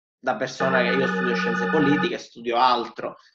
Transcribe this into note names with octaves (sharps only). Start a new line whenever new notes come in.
F#3 A#4 G#5 D#6 F#6 A6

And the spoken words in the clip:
da persona che io studio scienze politiche, studio altro,